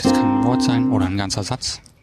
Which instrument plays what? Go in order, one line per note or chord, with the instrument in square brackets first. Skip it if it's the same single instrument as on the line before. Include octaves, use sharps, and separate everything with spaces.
[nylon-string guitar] C4 D4 F4 A#4